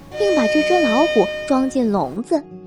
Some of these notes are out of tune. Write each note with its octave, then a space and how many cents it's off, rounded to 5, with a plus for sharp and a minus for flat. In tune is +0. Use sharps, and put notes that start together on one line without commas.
D#5 -30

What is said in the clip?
并把这只老虎装进笼子，